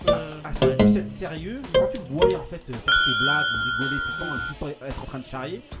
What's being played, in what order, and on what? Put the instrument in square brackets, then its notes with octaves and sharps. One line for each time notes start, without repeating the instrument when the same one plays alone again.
[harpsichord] D5
C3
G#2
C5
A#4
[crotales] F6 F#6